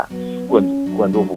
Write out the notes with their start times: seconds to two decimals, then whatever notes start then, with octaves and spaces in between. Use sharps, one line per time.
0.10 F#3 B3
0.49 C#4
0.86 F#3 D4
1.13 F#3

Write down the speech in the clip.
Ah, quando, quando houve o